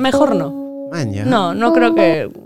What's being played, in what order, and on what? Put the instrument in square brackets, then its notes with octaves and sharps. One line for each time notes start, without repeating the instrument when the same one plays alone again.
[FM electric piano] C#4
E4
E4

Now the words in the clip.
Mejor no. Man, ya. No, no creo que,